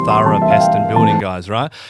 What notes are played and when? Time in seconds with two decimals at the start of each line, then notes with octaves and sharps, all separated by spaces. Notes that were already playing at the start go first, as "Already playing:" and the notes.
Already playing: C3 E3 G3 C6
0.11 C6
0.26 C3 E3 G3 A5
0.42 E5
0.50 F5
0.60 G5
0.96 E3 A3 C4 A5